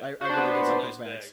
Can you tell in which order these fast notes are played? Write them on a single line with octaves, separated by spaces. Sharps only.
F#4 C5 D4 B4 B3